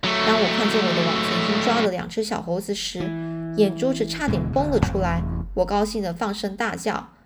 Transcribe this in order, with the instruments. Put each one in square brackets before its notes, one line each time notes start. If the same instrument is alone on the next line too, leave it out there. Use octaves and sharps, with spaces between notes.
[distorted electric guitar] F#3 A3
[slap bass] E3
D#2 B2 D3 G#3
D#1 D3
A1 E2 C3